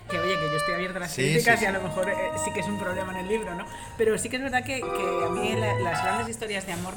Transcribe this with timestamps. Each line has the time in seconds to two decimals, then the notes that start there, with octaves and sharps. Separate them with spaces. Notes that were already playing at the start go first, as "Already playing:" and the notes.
0.09 D5
1.54 A3 D#4 A#5
4.82 F4 G4 B4 D6 D#6
5.37 G3 B3 F#4 G#4
5.53 A2 B4 B5
5.93 F5 F#5 G#5 A5 B5 E6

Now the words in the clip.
que oye, que yo estoy abierta a las críticas y a lo mejor eh, sí que es un problema en el libro, ¿no? Pero sí que es verdad que, que a mí la, las grandes historias de amor